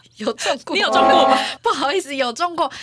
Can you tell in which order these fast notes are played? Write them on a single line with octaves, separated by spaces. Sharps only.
A3 C4 C#4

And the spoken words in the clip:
有种过，你有种过吧？不好意思有种过。